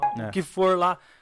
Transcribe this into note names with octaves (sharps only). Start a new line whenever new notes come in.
G#5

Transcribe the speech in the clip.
É. o que for lá.